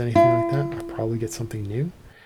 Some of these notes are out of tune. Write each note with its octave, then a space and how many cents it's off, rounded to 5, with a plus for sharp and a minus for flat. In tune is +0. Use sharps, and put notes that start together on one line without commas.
E4 +45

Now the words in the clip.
anything like that. I probably get something new.